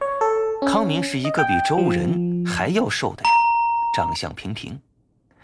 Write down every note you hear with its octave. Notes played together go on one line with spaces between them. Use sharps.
C#5
A4
C#4
D#5
G5
F3
A#5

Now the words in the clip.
康明是一个比周人还要瘦的人，长相平平。